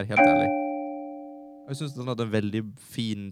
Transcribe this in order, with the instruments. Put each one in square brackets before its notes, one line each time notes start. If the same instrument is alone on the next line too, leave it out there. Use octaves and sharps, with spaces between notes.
[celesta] D4 C#5 F5 G5 D7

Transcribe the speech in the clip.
være helt ærlig. Jeg syns han hadde en veldig fin